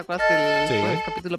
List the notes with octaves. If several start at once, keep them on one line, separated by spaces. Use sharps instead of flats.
A4 D#5 F6 A6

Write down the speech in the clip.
acuerdas que el, capítulo